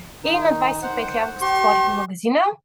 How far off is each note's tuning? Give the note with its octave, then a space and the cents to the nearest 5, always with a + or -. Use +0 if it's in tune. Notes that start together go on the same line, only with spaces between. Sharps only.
D#3 +0 D#4 +0
C5 +0 F#5 +5
G4 -35 C6 +40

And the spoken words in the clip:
И на 25 август отворихме магазина